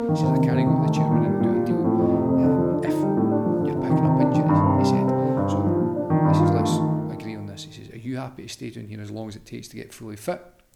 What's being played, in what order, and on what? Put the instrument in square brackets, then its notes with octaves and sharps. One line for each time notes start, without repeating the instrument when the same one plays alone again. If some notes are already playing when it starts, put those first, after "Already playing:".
Already playing: [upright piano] A#3
D#3
C3
D#3
C3
D#3
A3
D#3
A#2
G3
A#2
F4
F3
A2
F2
C3
F2
D3
F3
D3
D#4
G3
A2
D4
F3
D3
C3
D#3
C3
D4
D#3
G2
C3
G3
C3
C4
D3
G2
D#4
F3
A#2
D4
D#3
G2
F4
A3
D#3